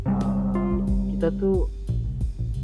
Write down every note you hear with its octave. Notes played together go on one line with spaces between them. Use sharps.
C3 G3 G#3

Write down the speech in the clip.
kita tuh